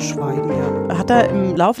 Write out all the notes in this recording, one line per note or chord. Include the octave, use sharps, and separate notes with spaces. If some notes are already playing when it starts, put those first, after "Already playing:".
Already playing: D#3 A#3 D4
A4
G4
A4
G2 D3 G3 C4 C5
A#4
A4
A#4
F2 C3 F3 C4 C5